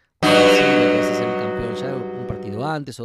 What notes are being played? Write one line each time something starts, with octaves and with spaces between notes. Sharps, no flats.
G2 F#3 D#4